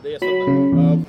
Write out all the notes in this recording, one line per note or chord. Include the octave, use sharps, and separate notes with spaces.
F#3 B5
C#3
E2